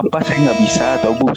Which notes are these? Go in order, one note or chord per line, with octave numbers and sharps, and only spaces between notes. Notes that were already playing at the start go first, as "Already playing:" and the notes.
A#3 E4 D#5